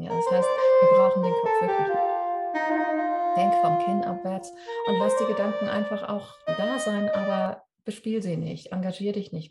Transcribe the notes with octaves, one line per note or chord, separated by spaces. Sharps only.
A#4
C5
D5
C5
A#4
A4
G4
F4
D#4
F4
D#4
F4
A#4
A#4
C5
D5
D#5
D5
D#5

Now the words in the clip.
Ja, das heißt, wir brauchen den Kopf wirklich nicht. Denk vom Kinn abwärts und lass die Gedanken einfach auch da sein, aber bespiel sie nicht, engagier dich nicht